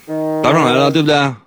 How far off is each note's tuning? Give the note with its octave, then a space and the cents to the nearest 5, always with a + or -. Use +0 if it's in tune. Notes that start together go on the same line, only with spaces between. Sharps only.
D#3 +10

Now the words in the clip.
答上来了，对不对？